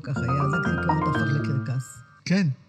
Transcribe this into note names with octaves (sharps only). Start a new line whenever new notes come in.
F2 F6
D#6
G3 D6
F6
F2 G6
F6
D#3 A#5
C6
A2 G6
A2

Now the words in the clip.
כך היה, זה כבר אתה הפך לקרקס. כן,